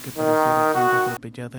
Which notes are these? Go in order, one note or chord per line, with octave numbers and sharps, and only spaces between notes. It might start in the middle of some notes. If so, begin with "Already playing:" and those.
D#3
F#4